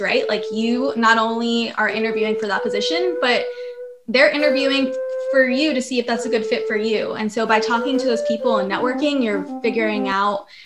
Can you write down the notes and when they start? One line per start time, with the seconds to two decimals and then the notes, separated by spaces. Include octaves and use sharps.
0.09 A4
1.87 G4
1.93 A4
2.55 B4
4.40 C5
4.60 B4
4.71 C5
6.13 B4
6.23 A4
7.47 A4
7.73 C5
7.78 B4
7.92 B4
8.00 C5
8.08 D5
8.39 C5
8.70 E4
8.80 D4
8.90 C4
9.00 D4
9.31 D4
9.47 C4
9.62 C4
9.77 E4
9.93 C4